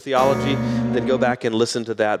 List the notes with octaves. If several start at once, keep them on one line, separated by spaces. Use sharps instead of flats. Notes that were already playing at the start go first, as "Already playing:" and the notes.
D2 B2 F#3 A#3 B3